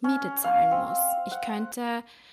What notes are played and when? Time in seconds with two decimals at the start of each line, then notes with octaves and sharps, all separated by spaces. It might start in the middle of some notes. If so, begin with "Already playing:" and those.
0.04 C#4
0.44 F5
0.71 C4
1.32 F#5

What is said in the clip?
Miete zahlen muss. Ich könnte